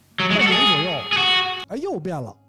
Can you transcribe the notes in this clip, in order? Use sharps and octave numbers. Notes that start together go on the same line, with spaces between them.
F#3
G#3
F#4
A4
G#4
G#4
F#4